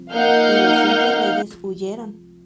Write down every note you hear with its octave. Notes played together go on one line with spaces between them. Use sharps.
A#3 D#4 F5 F#5 F6 G6